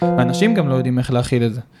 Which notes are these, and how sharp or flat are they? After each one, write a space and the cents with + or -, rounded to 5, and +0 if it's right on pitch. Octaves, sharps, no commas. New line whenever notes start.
F3 +0 B4 +25 F5 +0